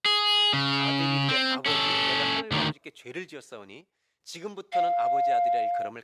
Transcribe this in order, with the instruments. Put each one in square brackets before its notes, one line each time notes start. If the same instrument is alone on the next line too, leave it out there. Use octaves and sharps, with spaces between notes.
[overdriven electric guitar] G#4
C#3
C4
C#4 A4
D2 D#3
[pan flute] F5